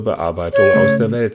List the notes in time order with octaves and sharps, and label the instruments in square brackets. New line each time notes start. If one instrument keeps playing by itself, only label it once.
[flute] C#5
[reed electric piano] C#2 C#3 A3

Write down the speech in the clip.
Bearbeitung aus der Welt